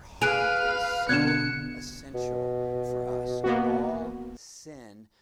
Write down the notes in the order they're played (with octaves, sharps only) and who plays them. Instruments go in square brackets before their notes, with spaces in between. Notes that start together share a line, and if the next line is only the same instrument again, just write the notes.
[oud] G#4 [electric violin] B4 F5 [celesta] F#6 D7 F7
[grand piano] B2 D3 E7 [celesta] F#6 G#6 [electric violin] C#7
[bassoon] B2
[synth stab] A#3 B3 F#4